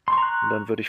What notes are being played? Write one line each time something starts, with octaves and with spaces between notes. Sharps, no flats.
A#5 C6 C#6 F#6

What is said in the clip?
Und dann würde ich